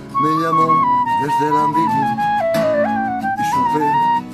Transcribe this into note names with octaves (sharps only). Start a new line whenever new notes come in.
C#6
D6
C#6
C#6
B5
A#5
A#5
B5
B5
A5
G#5
G#5
E5
D#5
D5
G#5
G5
F#5
G5
G#5
B5
A#5
A5
A#5